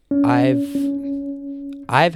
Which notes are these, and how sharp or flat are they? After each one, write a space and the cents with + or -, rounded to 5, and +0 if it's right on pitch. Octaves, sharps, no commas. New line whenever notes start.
C#4 +30
C#4 +15